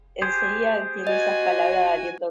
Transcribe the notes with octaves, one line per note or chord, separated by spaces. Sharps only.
G4 G#4 C5
F#4 D#5 G#5